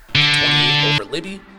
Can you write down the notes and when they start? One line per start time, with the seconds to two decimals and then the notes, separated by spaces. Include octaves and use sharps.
0.15 D3